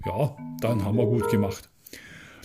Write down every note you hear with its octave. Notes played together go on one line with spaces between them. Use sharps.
A5
D#3 B3
A2 G#3 D#4 B5
G4 G#4 D#5
A#4 A#5 B5 E6 F6